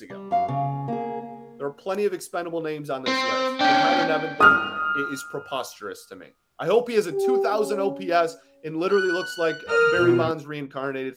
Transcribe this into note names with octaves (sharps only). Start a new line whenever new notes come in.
G3
F#2 F5
C#3
A#3 G#4
C4
C#4 D4 G5
D#6 F6
G4
C#4
F#6
A#4 D#6 F6
F2 B2 F4